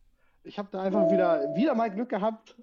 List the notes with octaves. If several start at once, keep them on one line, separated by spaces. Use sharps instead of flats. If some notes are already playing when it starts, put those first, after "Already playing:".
D#4 F4 F#4 C#5 D5 E5